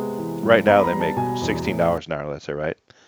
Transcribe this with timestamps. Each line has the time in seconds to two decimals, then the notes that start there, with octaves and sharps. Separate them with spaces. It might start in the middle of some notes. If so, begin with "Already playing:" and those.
Already playing: C3 G#3 B3
0.18 E3
0.43 G2
0.67 B3 A#5
0.80 B5
0.84 A#5
0.92 G3
1.00 A5
1.17 B2 G#5
1.42 E2
1.66 A2